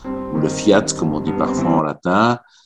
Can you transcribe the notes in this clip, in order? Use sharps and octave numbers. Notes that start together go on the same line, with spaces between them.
G2 C4
D#3
G2
G2
G2 B3
C4
E3 C4